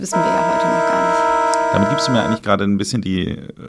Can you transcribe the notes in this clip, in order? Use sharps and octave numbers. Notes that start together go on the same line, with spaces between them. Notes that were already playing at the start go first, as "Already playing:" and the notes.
D#4 E4 A#4 E5